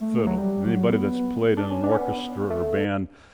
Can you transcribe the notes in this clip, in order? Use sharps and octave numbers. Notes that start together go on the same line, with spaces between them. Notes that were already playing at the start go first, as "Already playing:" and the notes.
Already playing: A3
F#3
G3
F#3
B3
D4
C#4
D4
C#4
B3
A3